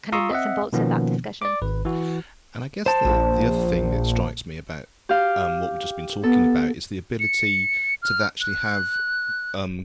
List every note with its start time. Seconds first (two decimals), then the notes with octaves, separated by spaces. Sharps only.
0.12 F4 A#5 C6 C#6 D#6 E6
0.31 C4 D#5 E5 F#5
0.73 B2 D#3 F3 A#3 B3 C#4
1.42 D5 D6
1.62 G#1 B4
1.85 E3 F#4
2.86 C5 A5
3.05 A#1
5.09 G4 F5
6.23 B3 A4
7.19 C#7
8.02 F6
8.41 F#6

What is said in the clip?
kind of nuts and bolts of that discussion. And i guess the the other thing that strikes me about um, what we've just been talking about is the ability to actually have um,